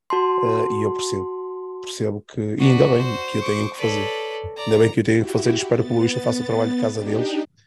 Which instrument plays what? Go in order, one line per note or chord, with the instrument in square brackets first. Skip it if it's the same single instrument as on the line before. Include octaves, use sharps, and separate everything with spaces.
[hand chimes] F#4 A5 C6
[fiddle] D4 B4 [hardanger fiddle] F#4
[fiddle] C5
[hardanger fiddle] C#6 D6
[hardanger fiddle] A4 D5 [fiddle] B4 C#5
[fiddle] D5 [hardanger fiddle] A#5
[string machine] E4 F#4 G4
B3 A6
D4 D#4 G4